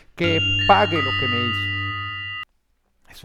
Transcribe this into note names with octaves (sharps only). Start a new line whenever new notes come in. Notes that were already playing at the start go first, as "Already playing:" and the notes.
G2 F6 F7
A6 A#6
D#6 B6